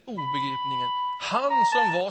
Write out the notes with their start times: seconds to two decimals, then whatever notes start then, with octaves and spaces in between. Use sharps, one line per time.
0.18 B5
1.50 A#5
1.72 A5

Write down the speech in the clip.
obegripningen. Han som var